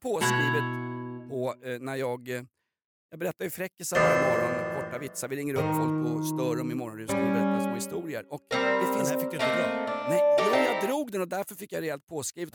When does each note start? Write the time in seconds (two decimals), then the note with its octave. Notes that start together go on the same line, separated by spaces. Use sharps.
0.21 B2 E4 C#5 F#5
3.95 A1 F#2 F3
5.56 D#3 F3 A#4
7.09 G3 C#4
8.51 G3 C4 A#4
9.39 A3 A#3 C4 D#5
9.87 D4
10.38 D4 D#4 G4 A4
10.53 C4 D#4 E4 G4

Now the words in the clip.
påskrivet på eh, när jag... Eh, jag berättar ju fräckisar varje morgon, korta vitsar. Vi ringer upp folk och stör dem i morgonrusningen och berättar små historier. Och det Den finns... här fick du inte dra. Nej, jo, jag drog den och därför fick jag rejält påskrivet.